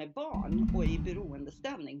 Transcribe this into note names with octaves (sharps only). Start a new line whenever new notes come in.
G3
A3
F3
D3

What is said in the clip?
är barn och i beroendeställning,